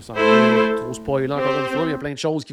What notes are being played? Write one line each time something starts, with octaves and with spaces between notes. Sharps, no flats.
A3 E4 A4 C5
C4 G4 C5